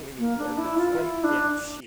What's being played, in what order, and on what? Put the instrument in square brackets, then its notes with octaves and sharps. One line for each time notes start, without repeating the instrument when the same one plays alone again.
[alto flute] A#3
D4
E4
F4
E4
D4